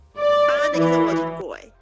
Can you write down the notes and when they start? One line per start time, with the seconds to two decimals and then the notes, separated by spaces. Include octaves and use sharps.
0.19 D5
0.74 E3